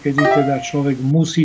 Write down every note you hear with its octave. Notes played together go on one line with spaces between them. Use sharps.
D#5
G4
E5
F5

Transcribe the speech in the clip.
kedy teda človek musí